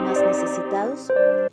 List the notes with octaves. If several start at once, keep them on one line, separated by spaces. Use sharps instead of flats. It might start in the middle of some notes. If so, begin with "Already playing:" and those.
Already playing: C4 D#4 G4
D5
C5
G3 D4 D5